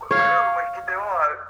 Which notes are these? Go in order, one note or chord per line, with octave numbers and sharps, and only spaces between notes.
C#5 F5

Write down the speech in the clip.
primero como dijiste vos,